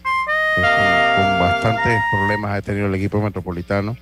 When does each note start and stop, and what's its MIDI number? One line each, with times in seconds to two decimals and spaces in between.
0.05 0.23 84
0.28 1.26 75
0.63 2.14 48
0.63 2.14 58
0.63 2.14 77
1.78 2.38 82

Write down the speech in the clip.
con, con bastantes problemas ha tenido el equipo metropolitano.